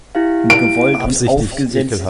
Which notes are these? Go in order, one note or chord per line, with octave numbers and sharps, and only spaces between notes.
E4 G4 F5
D7